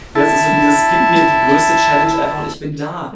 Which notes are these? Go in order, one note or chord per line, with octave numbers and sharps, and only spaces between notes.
E4 A5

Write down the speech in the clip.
Das ist so dieses, gib mir die größte Challenge ever und ich bin da.